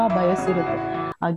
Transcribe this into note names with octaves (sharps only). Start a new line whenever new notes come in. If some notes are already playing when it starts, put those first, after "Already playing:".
Already playing: A1
E3 E4
F#4
C#3
G#4
F#4
A2 E4
F#4
E3